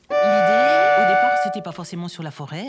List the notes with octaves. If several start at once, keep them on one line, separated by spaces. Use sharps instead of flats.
D5 F#5